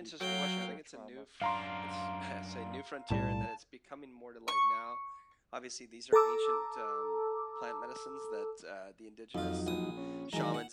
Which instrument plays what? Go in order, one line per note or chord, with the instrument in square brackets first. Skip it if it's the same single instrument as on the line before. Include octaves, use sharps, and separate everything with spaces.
[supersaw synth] F#3 [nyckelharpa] F5 G5
[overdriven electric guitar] F#2 D4 [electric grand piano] F5 A#5 C6
[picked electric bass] B1 A2 G3 [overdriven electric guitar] A5
[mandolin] C#6
[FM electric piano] A4 A5 A#5 D6 E6
[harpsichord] F2 F4 [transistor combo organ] F3 F#3 D#4
[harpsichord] A#1 D#6
[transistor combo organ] C#4
[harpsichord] D#3 G#3 [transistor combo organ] E3 F#3 A#5
[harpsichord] F#5